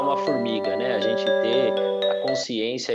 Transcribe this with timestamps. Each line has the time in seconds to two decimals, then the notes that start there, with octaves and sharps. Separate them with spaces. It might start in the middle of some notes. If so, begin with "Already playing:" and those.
Already playing: G3 B5
0.27 E5
0.64 E5
1.02 C#5
1.27 C#5
1.53 C#5
1.77 B4
2.02 D5
2.28 E5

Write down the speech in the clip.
uma formiga, né? A gente ter a consciência